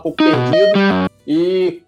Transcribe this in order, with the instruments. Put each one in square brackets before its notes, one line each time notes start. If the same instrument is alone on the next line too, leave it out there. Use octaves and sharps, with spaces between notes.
[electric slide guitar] D#4
B2
D#5
G3
F#2